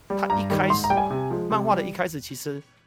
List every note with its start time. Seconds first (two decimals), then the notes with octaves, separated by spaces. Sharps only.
0.10 G3
0.30 G2 A#5
0.50 D#3 G3
0.70 G#2 C6
0.84 A#5
0.90 G3 G5
0.97 G#5
1.10 C3
1.30 F3 G#3
1.51 C3
1.71 G3